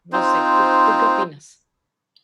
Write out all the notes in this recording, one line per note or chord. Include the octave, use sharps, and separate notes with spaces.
C4 D#4 F4 C5